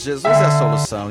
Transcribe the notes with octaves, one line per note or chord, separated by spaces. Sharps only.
D3 E5